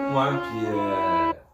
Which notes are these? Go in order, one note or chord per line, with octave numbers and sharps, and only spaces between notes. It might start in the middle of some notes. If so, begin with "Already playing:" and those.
Already playing: C#4
F4
E4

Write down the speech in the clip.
Ouais. Puis euh,